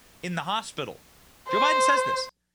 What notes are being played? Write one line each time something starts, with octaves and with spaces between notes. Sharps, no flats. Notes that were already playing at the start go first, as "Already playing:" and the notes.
C5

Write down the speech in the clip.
in the hospital. Joe Biden says this,